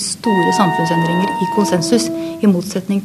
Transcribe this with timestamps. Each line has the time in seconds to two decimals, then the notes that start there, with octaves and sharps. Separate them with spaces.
0.24 A3 F#4 A#5
0.89 E2 A#3 D#4
1.51 E4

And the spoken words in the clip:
store samfunnsendringer i konsensus. I motsetning